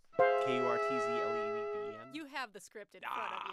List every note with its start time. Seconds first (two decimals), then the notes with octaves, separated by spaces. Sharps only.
0.19 G#4 C5 E5 F5